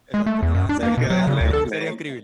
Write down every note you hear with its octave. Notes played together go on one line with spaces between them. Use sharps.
G#3
A3
E2
F#2
D4
A#3
B2
F#3
C#3
D2
A4